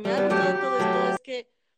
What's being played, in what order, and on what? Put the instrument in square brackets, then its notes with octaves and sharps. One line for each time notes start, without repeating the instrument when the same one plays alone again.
[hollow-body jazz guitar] G3
G3 B3
[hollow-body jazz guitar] F#3 A3 [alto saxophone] G4
[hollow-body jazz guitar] F#3
[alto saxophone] G4
[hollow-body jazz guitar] F#3 A3